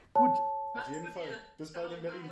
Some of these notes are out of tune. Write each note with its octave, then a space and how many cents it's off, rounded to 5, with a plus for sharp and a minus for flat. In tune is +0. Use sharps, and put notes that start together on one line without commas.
C#5 -5 A5 -10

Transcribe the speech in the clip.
Gut. Auf jeden Fall. Bis bald in Berlin.